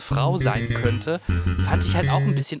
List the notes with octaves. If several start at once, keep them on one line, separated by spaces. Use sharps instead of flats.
C#3
C3
A#2
A#2
G#2
F2
F2
F#2
F2
F#2
C#3